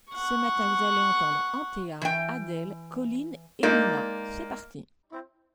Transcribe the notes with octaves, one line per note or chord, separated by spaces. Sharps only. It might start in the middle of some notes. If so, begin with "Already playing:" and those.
F#5 C#6
E3 G5
G#3 A#3 D#4 D5